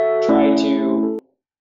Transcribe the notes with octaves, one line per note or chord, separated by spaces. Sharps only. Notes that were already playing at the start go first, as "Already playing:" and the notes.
Already playing: F#4 A4 E5
A3 C#4 E4
A4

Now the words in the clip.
try to